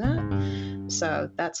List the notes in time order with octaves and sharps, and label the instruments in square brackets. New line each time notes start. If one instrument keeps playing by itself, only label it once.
[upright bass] B2
G#2
G2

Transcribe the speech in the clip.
that. So that's